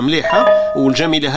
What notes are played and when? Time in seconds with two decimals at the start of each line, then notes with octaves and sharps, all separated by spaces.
0.24 E5
0.30 B5
0.35 D#5
0.41 D#6
0.47 D#5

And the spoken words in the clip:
مليحة. والجميلة